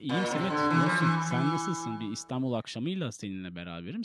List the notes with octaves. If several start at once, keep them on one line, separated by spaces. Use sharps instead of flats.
A#2
C3
D3
E3
F3
E3
E3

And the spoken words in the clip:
İyiyim Samet ne olsun. Sen nasılsın? Bir İstanbul akşamıyla seninle beraberim.